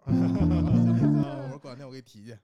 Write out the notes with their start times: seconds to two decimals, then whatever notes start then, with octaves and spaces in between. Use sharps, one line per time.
0.08 A2 F3 C4
0.40 E2 E3 A#3 D4
0.70 A#2 F3 A#3
1.01 D3 A3 D4